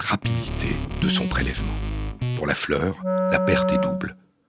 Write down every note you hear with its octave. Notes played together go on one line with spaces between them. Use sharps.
A#2
D1
D1
F#3
B1
G#1
B2
F#3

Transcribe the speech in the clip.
rapidité de son prélèvement. Pour la fleur, la perte est double.